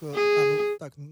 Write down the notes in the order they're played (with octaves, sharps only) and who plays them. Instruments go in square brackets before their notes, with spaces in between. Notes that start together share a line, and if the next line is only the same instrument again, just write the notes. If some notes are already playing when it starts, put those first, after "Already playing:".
[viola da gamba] G#4